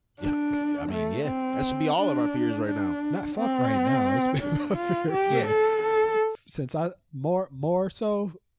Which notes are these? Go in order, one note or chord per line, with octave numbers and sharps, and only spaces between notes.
D4
A3
C4
D4
D4
C4
D4
F4
G4
A4
A4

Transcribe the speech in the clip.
Yeah, I mean, yeah, that should be all of our fears right now. Not fuck right now. It's been my fear for Yeah. since I more more so